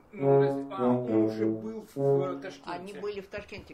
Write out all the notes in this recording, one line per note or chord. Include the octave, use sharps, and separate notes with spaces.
C#3
B2
A2
A2
C#3